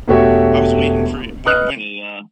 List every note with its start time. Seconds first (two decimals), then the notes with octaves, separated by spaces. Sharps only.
0.08 E1 A3 F#4 G4 C#5 E5
1.46 B4 D#5 D#6 F6 F#6